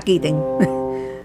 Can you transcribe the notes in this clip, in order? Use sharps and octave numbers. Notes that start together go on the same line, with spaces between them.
C3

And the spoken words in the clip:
quiten.